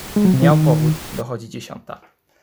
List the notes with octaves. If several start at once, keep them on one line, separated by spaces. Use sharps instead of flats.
G#3
F#3
C3
E3
D#3